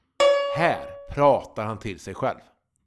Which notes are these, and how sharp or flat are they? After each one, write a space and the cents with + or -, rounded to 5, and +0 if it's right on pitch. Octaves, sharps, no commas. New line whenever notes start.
C#5 +30